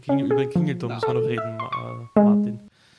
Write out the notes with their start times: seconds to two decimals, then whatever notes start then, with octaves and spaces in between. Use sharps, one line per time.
0.09 C#4
0.31 G#4
0.56 F3
1.03 A4
1.38 E5
1.59 C6
1.72 C#6
2.16 G#3